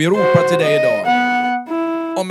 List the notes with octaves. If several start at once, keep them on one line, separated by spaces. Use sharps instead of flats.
F#4 C5
D#5
B3 F#5
E4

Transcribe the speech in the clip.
vi ropar till dig idag om